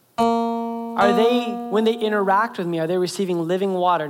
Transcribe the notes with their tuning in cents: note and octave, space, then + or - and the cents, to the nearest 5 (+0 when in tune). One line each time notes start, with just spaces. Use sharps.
A#3 -15
A#3 +35